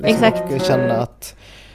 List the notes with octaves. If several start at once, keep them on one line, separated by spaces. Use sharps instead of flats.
F3 D#5
F#3
F3
D#5
F#3 C#5
G#3
F#3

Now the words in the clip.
Liksom, Exakt. Och känna att